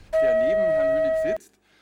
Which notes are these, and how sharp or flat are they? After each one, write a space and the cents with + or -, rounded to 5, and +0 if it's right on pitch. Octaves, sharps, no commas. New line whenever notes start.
D#5 +45